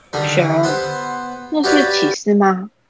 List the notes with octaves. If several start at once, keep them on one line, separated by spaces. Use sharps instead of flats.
D3 D#3 G3
B3 C5 F#5
F#4 G4 B4 C#5 D5 F5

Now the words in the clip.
：“雪荣，那是起司吗？”